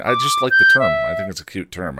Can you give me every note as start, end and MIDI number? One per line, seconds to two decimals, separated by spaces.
0.07 0.44 86
0.50 0.78 91
0.80 1.26 76